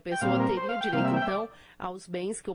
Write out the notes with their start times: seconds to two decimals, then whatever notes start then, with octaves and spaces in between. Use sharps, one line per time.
0.11 G5
0.21 A#2 G3 C4 F5
0.40 A#4
0.57 C5
0.69 F5
0.81 G5
0.93 C3 G3 A#3 F5
1.04 E5
1.16 G5
1.22 E5
1.28 D5